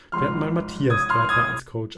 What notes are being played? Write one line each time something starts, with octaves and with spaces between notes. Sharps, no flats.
G#1 G#2 F3 C6 F6
D#6 G#6
C6 F6
D#6 G#6